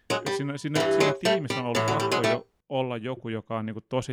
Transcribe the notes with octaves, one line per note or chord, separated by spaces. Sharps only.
F#3 G#3
G3
G2 E3 G3
F#3 G#3
G3 A3
G3
A2 E3 F#3
F#3
G3
F#3 G#3
G3 A3